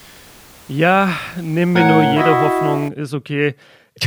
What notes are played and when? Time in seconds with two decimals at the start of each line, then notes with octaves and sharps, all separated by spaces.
1.75 A2 A#4 F#5 G#6
2.16 E4 F#4 D#5 E5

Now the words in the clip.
Ja, nimm mir nur jede Hoffnung, ist okay.